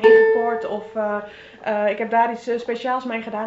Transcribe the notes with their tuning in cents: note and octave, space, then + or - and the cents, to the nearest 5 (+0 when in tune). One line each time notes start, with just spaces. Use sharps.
A4 +15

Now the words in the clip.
ingekort of ik heb daar iets speciaals mee gedaan.